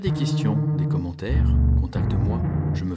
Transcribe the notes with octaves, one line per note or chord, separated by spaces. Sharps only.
D3 D#3
C#2 A#2
A#1 G2 B2 F3
E1 F3
F2 D3 D#3 F3